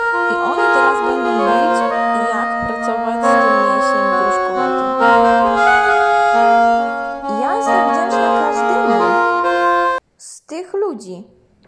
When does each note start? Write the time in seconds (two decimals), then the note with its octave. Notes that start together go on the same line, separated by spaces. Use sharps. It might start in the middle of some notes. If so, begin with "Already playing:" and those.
Already playing: A#4
0.13 F4
0.57 G#4 A#4
1.01 F4 A#4
1.09 G#4
1.24 G#4
1.39 C#5
1.46 A#3 C5
1.69 C5
1.80 C#5
1.90 A#3 D#5
2.34 A#3
2.79 A#3
3.23 C4 C#5
3.67 C4
4.12 F#4
4.56 C4
5.00 A#3 A#4
5.23 C5
5.44 G#4
5.56 F5
5.66 F#5
5.82 F#5
5.89 G#4 F5
6.34 A#3
6.78 C#4
7.22 C#4
7.66 A#3 D#5
7.88 C#5
8.11 G#4 C5
8.33 A#4
8.55 A#3 A#4
8.89 G#4
8.99 F4 A#4
9.43 F4 C5